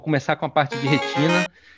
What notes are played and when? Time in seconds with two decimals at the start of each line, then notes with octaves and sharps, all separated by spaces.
0.71 A#3
0.86 C#4
1.01 G#4
1.15 F3
1.29 D#4